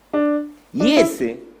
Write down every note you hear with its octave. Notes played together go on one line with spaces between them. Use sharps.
D4
D4
E4